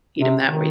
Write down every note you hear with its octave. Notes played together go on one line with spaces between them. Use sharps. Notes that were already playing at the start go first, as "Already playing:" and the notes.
C3
D#3